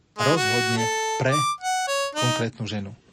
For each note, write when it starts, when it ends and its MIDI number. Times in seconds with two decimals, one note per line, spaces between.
0.19 0.35 56
0.37 0.74 66
0.77 1.19 69
1.32 1.51 86
1.61 1.84 78
1.88 2.07 73
2.15 2.39 63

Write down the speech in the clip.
rozhodne pre konkrétnu ženu.